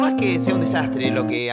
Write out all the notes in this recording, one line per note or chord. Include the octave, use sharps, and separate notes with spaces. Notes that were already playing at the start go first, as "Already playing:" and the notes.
Already playing: C4
A#2
A2 C4
A2
A2 D#4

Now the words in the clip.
más que sea un desastre lo que